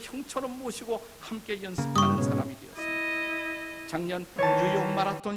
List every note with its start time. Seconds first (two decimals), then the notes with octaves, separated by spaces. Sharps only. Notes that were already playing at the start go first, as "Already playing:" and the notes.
1.78 C#3 A#3
1.96 G2 G3 C#6 D#6
2.18 G#2 B2 C#4
2.76 E4 D#5
4.38 D#3 E3 C#5 A5